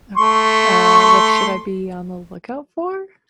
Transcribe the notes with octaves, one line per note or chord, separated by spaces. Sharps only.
A3 C6 C#6